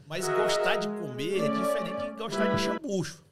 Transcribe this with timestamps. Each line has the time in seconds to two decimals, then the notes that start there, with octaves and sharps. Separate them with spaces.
0.21 F#4 G#4 A#4 D#5 E5 F#5
0.80 G#3
1.31 A3 C#4 D5
2.33 G3 A3 E4 B4 B5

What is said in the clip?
Mas gostar de comer é diferente de gostar de encher o bucho.